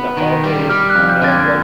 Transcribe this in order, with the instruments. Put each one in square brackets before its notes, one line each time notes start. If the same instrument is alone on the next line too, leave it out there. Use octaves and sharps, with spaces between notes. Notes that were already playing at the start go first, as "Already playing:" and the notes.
Already playing: [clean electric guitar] B3
D#3
G3
[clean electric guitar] G3 [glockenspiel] F6
[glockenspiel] F#6
[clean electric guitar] F2
[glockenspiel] G6
[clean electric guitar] D3 [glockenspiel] A6
[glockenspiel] G#6